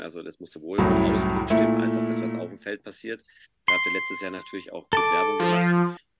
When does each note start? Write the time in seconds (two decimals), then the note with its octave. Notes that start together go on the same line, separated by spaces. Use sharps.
0.78 C2 F#2 A2 F#3
1.50 A#2 A3 E4
3.68 C6
4.93 A4 A5 D6
5.40 F3